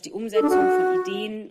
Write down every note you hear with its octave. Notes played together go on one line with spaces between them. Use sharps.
A4
D4
F#4